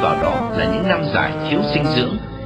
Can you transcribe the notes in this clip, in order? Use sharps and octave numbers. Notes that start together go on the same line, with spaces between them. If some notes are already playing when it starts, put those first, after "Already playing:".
Already playing: G4
D4
C4
A#3
A3
G3
D#3
D3
D#3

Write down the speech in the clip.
vào đó là những năm dài thiếu dinh dưỡng,